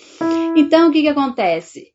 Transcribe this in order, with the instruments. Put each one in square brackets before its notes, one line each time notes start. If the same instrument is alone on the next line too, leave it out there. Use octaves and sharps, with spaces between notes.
[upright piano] E4